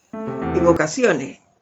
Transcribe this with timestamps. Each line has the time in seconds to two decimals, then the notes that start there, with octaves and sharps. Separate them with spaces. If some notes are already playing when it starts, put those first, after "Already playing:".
0.13 A3
0.27 C3
0.42 E2
0.56 E3